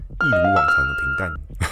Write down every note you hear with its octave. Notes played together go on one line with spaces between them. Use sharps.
F6
D#5
F5
E6
F6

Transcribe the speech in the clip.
一如往常的平淡，